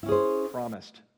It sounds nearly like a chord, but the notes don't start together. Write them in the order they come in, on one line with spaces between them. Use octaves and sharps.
E4 C#4 G#4 C5